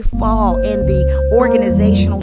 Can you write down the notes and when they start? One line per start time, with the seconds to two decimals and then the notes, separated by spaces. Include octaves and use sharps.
0.13 G1 A#3
0.50 C5
0.81 C#2
1.40 A#3
1.70 E2 G3
1.91 F2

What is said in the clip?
fall in the organizational